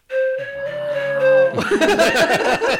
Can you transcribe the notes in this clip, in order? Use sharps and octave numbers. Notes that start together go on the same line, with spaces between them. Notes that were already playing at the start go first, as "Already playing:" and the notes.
C5
C#5
D5
C#5
C5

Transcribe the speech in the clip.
Wow.